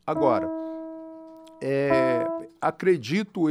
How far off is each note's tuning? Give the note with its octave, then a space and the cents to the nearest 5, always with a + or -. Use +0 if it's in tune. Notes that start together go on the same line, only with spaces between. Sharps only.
E4 -40
E4 +5